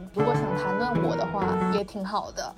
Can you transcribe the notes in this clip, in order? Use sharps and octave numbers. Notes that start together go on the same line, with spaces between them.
D2 D3 A4
D2 D3
B4
E2 E3
A#4
F#2 F#3 A4
F#3